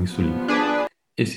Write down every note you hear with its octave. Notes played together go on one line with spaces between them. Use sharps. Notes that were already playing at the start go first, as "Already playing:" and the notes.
F3 G3 B3
D4 G#4 B4